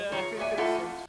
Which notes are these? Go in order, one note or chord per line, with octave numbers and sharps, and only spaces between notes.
E3 F4 G#4 C#5 A#5
A#2 F#4 G#4 D5 E5 G#5
A3 E4 F4 A4 D#5 F#5
F2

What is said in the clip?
é. fica interessante.